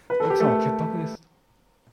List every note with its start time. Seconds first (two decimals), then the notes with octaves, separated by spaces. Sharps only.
0.10 B4
0.20 A4
0.30 G4
0.40 A3 A4